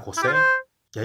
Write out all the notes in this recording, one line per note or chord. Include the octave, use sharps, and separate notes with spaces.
E4
G4
F4
C5